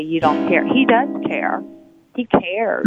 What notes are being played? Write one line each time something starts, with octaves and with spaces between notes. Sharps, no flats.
G3 G#3 B3 C#4 D#4 E4